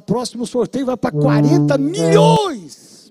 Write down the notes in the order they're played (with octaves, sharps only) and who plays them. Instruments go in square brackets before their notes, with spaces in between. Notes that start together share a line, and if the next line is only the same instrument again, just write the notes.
[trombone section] D3
E3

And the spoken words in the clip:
próximo sorteio vai para 40 milhões.